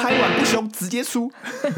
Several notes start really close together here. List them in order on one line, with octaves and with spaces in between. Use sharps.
A3 F4 B3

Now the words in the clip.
拍完不凶，直接出，